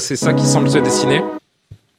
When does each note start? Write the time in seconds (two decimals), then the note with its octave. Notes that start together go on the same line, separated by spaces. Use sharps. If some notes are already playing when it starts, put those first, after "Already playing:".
0.22 C#3 G#3 B3 D#4
0.72 G#3 D#4 F#4 B4
1.22 D#4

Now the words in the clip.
C'est ça qui semble se dessiner?